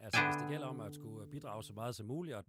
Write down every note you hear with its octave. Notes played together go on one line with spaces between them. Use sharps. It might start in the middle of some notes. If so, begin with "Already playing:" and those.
D3 B3 D4 E5 G5 G#5